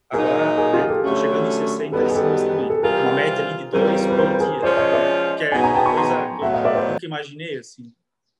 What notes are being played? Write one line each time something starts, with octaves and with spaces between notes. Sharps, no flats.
A#2 F#3 A#3 D#4 G#4 A#4
G#4 A#4
F4 G4
G#4
G4 A4
D3 F#3 A3 C#4
F#2 D#3 G3 B3 A4 B4
G#4
G4 A4
G#4
A4
C3 E3 G3 C4 F4 G#4 A#4
F2 C#3 E3 G3 A#4 C5
B4
A#4 C5
G#4 A#4
F3 G#3 C#4 F4 C5 D5
C#5 D#5
D5 E5
B2 F#3 B3 D#4 G#4 F#5 G#5
G#5 A#5
G5 A5
B5 C#6
A#5 C6
A2 F#3 B3 E5 F#5
D#5 F5
D5 E5
C5 D5